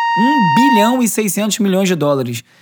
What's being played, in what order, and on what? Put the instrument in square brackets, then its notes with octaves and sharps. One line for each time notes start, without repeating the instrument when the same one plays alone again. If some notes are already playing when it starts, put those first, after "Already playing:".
Already playing: [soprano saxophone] A#5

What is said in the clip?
1 bilhão e 600 milhões de dólares.